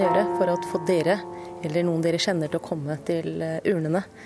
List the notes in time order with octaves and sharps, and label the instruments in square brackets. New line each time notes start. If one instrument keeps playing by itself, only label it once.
[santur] F3 F#3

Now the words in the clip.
gjøre for å få dere eller noen dere kjenner til å komme til urnene.